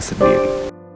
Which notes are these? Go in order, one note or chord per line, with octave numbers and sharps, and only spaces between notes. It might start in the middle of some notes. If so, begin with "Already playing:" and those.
D4 G4 C5 D5